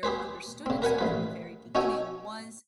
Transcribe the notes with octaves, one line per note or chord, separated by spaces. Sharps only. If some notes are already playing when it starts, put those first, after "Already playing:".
G4 G#4 B4 C5
C#3 C4
A#4 B4 F#5 G#5
A1 F3 B4
C#4 D#4 F#4 A4 G5 G#5